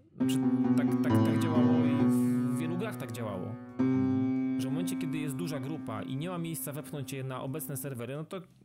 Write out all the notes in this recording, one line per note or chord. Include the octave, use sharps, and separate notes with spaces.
C3
B2
B2
B2
A2
B2
B2
C3